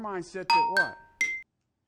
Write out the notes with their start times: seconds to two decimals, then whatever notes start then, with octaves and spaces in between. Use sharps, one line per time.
0.50 A#5
0.77 G6
1.21 C7